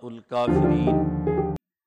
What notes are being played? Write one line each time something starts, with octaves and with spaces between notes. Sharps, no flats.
D#2 D3 F3 F4
G4
D4 F4
D#4 G4
G#4
G4